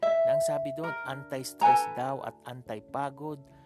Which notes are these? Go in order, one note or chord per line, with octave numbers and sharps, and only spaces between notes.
E5
A#4
A4 B4 G#5 A#5